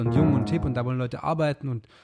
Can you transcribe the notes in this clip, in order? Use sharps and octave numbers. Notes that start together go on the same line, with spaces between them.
A#2
F#2
G#2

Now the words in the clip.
und jung und hip und da wollen Leute arbeiten und